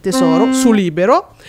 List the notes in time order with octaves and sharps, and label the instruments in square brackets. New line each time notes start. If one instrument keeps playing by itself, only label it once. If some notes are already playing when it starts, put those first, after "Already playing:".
[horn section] C4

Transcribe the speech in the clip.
tesoro su Libero.